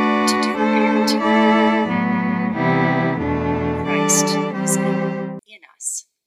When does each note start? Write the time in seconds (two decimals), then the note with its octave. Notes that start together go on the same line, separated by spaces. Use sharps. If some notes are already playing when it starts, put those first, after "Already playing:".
Already playing: A3 D4 F#4 B4 D5
0.53 A3 D4 A4 C5
1.19 A3 E4 A4 D5
1.85 A2 F#3 B3
2.52 C3 E3 G3 B3 E4
3.18 E2 B2 A3 D4
3.85 E3 G3 D4 A4 D5
4.51 E3 G3 C4 G4 C5